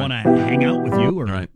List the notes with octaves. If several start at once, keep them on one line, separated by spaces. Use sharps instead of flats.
B2 E3 B3 E4 G4
G3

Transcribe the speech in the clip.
want to hang out with you or right.